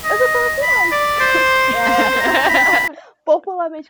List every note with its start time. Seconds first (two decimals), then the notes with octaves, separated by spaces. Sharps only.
0.04 D#5
0.63 B5
0.92 D5
1.20 C5
1.83 C5
2.21 A#5
2.50 B5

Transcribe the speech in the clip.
eu sou Carol Queiroz. É, popularmente